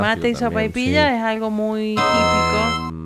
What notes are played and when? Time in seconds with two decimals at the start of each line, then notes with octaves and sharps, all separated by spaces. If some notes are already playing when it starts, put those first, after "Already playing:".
1.97 B3 D#4 C6 E6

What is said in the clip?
Mate y sopaipilla es algo muy típico.